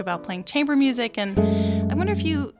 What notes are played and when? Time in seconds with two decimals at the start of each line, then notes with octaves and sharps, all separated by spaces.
1.37 F#2 G#3 A3